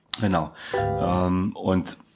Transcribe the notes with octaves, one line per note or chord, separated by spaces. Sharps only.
G#1 D2 G#2 G4 B4 F5 A6